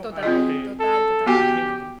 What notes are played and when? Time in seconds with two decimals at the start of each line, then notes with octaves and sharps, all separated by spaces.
0.23 C4 F4 G#4 D#5
0.80 A4
1.26 B3 F#4 G4 G#5